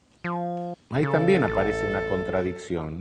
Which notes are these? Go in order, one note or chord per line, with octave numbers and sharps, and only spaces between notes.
F3
C#3 A4
A1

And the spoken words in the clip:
ahí también aparece una contradicción.